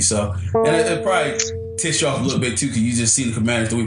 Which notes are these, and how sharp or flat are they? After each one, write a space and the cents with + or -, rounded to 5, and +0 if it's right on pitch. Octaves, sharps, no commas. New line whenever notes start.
A3 +40